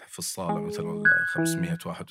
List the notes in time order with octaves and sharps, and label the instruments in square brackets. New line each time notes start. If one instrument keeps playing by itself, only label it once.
[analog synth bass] G#3
[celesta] F#6 G#6
[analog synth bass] E3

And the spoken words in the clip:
في الصالة مثلا ولا 500 واحد